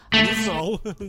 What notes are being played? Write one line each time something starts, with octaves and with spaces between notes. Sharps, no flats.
A3